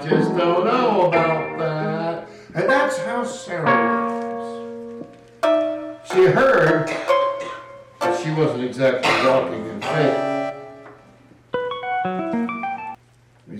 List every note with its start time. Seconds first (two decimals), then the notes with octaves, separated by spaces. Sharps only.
0.10 E3 F#3 G#3 A3 C4
1.12 D#2 A#4 A6 C7 D7 E7
1.81 G#3
2.68 C5
3.66 A#3 C#5
5.43 D#4 D5 E5
6.10 B2 G#4
6.66 D#3 E5
7.08 C5 C#5 C6
8.01 D3 F3 C#4 D4
9.17 F2
9.88 C#3 D5 E5 G5
11.54 B4
11.71 C#6
11.83 F#5
12.05 F#3
12.19 E4
12.33 A#3
12.49 D6
12.63 G5
12.78 A5